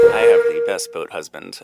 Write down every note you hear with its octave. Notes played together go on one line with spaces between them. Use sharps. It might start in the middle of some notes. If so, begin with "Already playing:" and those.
Already playing: A#4